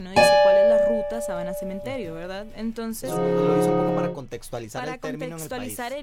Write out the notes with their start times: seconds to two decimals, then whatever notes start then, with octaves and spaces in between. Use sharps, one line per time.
0.16 D5 G#5
3.06 C#3 F3 D#4 F#4